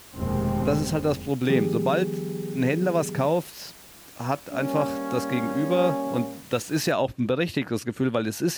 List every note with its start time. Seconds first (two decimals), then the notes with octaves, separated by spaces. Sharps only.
0.16 F1 D#2 G#2 B2 G#3 C4
1.49 D#3 F3 G3 B3 G4 G#4
4.52 G3 A#3 C#4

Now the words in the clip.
das ist halt das Problem. Sobald ein Händler was kauft, hat einfach das Gegenüber, und das ist ja auch ein berechtigtes Gefühl, weil es ist